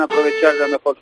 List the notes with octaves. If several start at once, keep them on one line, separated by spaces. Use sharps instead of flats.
A4